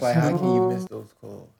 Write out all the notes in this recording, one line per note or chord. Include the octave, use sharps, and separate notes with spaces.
E3
D3
F3
F#3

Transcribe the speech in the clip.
Like, how can you miss those calls?